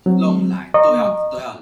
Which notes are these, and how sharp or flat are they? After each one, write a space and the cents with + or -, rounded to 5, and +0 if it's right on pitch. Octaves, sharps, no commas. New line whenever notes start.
F#3 +0 C4 +0
D#5 -25 A#5 +0 C#6 -20